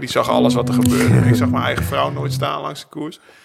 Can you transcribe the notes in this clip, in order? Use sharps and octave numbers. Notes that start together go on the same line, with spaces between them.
G1 F2 C3 B3
A1 G2 B3
E3
G1 F2 C3